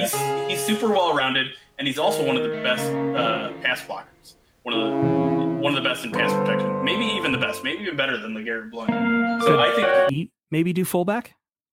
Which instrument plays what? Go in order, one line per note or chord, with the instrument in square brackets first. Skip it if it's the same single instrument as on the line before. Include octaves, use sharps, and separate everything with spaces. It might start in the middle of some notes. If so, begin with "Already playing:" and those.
[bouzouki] C#3 G#4
[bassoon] D#3
[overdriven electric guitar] A3
[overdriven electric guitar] C#3 [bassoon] A#3
[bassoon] D2 [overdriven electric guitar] E3 F4
[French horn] C#3 [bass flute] E4
[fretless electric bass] C3 E3 C4
[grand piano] G1 B3 A4 C5
[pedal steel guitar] A#3 F5
[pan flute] F6
[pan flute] A#4 [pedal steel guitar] D6
[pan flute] D5
[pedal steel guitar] F#4 F#5 G5 [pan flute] C#5